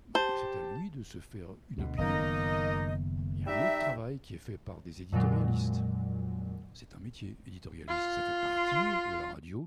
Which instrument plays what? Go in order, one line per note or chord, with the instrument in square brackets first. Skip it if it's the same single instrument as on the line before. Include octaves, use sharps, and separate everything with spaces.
[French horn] G4 [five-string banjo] C5 [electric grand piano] A5
[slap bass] D2 B2
[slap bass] F#1 D#3 B3 [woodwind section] A#3 D#4 D#5
[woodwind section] G3 D#4 E5
[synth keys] F2 A#2 D3 F#3 G#3
[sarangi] F4